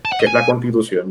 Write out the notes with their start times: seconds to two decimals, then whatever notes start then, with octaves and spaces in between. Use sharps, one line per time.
0.05 A5
0.12 F#5
0.19 D#5
0.27 G#5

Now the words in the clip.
que es la constitución.